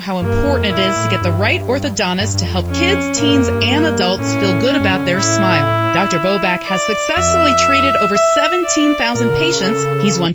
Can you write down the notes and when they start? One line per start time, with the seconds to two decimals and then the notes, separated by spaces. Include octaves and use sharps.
0.21 G2 A#3
0.46 F2
0.71 A#2 E4
0.96 A2
1.21 G2
2.21 G2
2.34 G2
2.45 F2
2.70 C#4
3.19 A2 A#3
3.31 G2
3.41 F2
3.53 G2
3.69 A#3
4.18 A2 C#4
4.43 A2
4.67 C#4
4.80 G2
4.92 D3
5.05 C#3
5.17 A2 E4
6.67 D5
7.16 F2 E5
8.15 E5
8.65 D5
9.14 A#2 A#4
9.30 D3
9.39 C#3
9.63 A4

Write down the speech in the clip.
how important it is to get the right orthodontist to help kids, teens, and adults feel good about their smile. Dr. Bobak has successfully treated over 17,000 patients. He's won